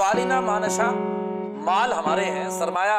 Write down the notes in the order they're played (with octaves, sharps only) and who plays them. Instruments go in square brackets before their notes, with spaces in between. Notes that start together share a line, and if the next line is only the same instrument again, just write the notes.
[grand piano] F#3
F#3
G#3
F#3